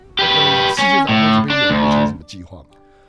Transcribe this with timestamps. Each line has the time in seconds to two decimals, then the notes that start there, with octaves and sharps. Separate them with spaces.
0.19 G4 B4
0.79 C#4
1.09 A2
1.50 D4
1.70 D2